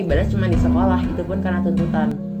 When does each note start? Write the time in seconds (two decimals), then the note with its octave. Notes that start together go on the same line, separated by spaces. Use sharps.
0.10 D2 A2
0.52 E2 E4
1.03 F2
1.77 D#3 A3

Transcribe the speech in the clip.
ibadah cuma di sekolah itu pun karena tuntutan